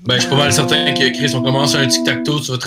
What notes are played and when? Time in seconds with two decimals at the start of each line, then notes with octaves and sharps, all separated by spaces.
0.19 F3 B3
1.11 E4